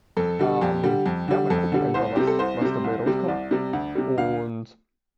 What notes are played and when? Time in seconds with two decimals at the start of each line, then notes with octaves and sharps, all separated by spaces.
0.17 F2 A4
0.39 D3 G3
0.61 F2 G4
0.83 D3 G3
1.06 F2
1.28 D3 G3
1.50 F2 A4
1.72 D3 G3
1.94 C2 C5
2.16 C3 G3 G4
2.27 A4
2.39 C2 C5
2.61 C3 G3
2.84 C2
3.06 C3 G3
3.28 C2 D5
3.51 C3 G3
3.73 D2
3.95 C3 G3
4.17 D2 F5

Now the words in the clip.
Ähm, ja, mal gucken einfach, was, was dabei rauskommt. Und